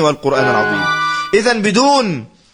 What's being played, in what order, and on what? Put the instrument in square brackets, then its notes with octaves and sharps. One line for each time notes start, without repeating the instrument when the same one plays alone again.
[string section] D#3 G#3 F#4 [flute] F#6
[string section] B5 D6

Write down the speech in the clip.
والقرآن العظيم. إذا بدون